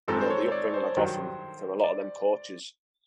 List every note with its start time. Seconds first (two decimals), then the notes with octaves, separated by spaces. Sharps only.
0.08 G#1 G#2 F3 G#3 C4 A4
0.21 C5
0.30 C#5
0.52 D5
0.74 C5
0.97 G2 D#3 F#3
1.84 D5